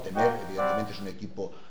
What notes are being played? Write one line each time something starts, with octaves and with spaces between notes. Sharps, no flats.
A#3 F#4 D#5 G5
G3 C4 G4 D5 F#5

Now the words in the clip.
Temer, evidentemente, es un equipo